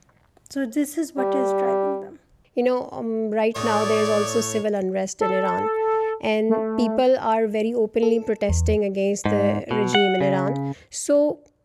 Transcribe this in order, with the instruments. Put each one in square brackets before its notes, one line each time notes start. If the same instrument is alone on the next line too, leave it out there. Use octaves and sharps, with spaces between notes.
[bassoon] G3
[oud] A2 [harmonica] A3 C#5 [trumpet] D5 [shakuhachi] D#6
[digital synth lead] A4
A3
[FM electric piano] A4
E2
[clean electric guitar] G#2
B2
F#5
C#3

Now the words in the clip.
So this is what is driving them. Um, right now there is also civil unrest in Iran and people are very openly protesting against the regime in Iran. So